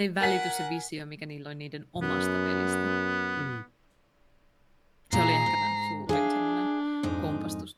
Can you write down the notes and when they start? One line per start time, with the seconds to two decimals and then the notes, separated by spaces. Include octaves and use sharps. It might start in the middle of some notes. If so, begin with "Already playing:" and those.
0.21 A#4 F#5 G#5 B6
2.02 F#2 B3
5.13 A#2 G#4 A#5 C7
5.46 G#2
6.09 D4 G#4 E5 F5
7.03 F2 G#2 D#4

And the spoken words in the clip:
ei välity se visio, mikä niillä on niiden omasta pelistä. Mm. Se oli ehkä tämän suurin semmoinen kompastus.